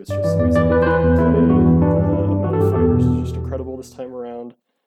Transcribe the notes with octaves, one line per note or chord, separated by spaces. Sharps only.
G2 D5
E3 D5
E2 D5
E3 D5
E3 B4
C5
E3 B4
E2
E2 E4
E2
G2 F#4
E3
E3 D4
G2
D4
G2 E4
G2 D4
E3 F#4
A4
G2 G4
G4
E2 A4
B2